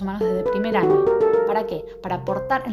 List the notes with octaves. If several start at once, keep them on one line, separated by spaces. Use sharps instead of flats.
A4
B4
A4
F#4
G4
A#4
A4
A#4
C5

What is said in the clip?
humanos desde el primer año. ¿Para qué? Para aportar en